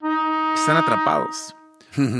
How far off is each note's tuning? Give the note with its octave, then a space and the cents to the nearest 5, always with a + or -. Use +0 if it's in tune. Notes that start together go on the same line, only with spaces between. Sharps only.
D#4 +15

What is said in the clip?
están atrapados,